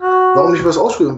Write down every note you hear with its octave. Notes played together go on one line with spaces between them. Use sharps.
F#4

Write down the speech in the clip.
warum nicht was ausprobieren?